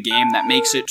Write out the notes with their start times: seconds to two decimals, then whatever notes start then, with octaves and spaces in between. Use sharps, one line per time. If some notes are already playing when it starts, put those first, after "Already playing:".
0.11 A5 F#6 D7
0.29 A#5
0.48 A#4
0.65 A4